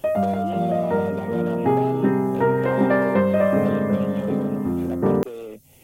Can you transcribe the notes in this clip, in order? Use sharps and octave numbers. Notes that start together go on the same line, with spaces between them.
D#5
G2 F5
F5
F3 A#3 F5
D#5
G2 A#4
F3 A#3
C3 G#4
G3 C4
C3 A#4
C5
G3 C4
D5
G2 C5
D#5
D5
D3 G#3 C4
D#5
G2 C5
D3 G#3 C4
F2
D3 G3 A#3 D4